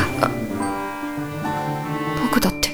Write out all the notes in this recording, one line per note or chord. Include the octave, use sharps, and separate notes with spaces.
C3
A#2
A2
G2 A#3
D3 D4
D#3
C4
D3
D#3 A3
D#3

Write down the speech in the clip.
あ僕だって。